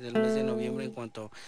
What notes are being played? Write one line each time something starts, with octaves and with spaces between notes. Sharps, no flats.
A3